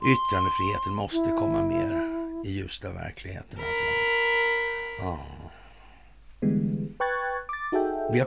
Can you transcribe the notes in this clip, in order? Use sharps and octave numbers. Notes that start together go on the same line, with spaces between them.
C6
E4
A#4 B5
D3 E3 G3 G#3 B3
B4 G5 C#6 F#6 G#6 A6
D6 A6
D#4 F#4 G#4 A4 E5 G5